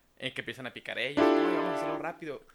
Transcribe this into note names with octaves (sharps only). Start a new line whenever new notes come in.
D4 E4 F4 G4 A4